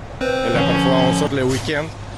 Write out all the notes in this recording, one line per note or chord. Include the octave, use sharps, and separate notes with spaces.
C4 B4 C5
D3 F3 C#4